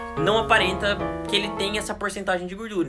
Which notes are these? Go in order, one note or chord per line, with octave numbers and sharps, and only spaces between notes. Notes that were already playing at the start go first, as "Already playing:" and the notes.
Already playing: A#3 C#5
C#3
F3 C#4 E4
E3 D5
A#4
A3 C#4
A4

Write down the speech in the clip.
não aparenta que ele tem essa porcentagem de gordura.